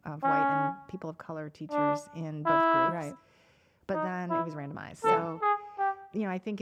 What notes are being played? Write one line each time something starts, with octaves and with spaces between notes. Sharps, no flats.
C#4
D4
E4
D#4
E4
A4
G#4
G4